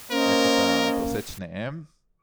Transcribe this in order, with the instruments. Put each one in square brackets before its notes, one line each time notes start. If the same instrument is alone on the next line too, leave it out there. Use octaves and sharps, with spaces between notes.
[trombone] A#3 [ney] C#4 [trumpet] A#4 [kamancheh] C5 D#5